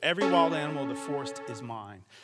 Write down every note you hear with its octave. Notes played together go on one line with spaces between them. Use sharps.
C#4 A4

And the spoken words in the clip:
every wild animal of the forest is mine.